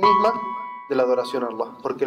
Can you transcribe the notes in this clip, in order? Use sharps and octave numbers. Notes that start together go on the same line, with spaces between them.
B5 C#6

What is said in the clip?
misma de la adoración a Allah, porque